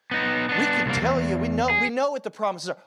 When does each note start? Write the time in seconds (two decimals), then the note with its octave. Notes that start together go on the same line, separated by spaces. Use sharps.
0.11 B3 D#4
0.49 B3 D4
0.86 C2 A#3
1.02 E2
1.70 G#4